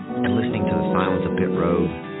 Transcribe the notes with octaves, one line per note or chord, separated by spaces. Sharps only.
B2 B3
G#2 F#3
F#2 B4
F#2 B3
G#3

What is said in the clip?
and listening to the silence of pit road,